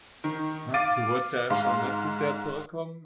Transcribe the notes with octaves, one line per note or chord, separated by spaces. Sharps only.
D#3
F5 D6 A6 D7 D#7
G#2 F5 C6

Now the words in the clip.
Ja, du wolltest ja schon letztes Jahr zurückkommen.